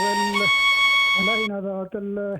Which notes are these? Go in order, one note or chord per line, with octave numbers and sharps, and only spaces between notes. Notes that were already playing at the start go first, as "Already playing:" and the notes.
Already playing: A#5
C#6